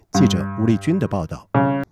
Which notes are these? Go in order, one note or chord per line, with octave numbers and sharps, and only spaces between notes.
G2
C#3